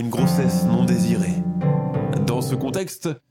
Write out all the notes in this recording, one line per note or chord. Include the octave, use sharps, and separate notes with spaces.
F2 D3 F3 F#3 C4
B2 D3 C4
C2 A2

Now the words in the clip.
une grossesse non désirée. Dans ce contexte,